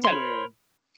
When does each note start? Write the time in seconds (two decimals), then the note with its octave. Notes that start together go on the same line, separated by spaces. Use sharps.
0.05 C6
0.07 C#5
0.10 C5
0.12 B5
0.15 A#4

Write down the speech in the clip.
charla. weón.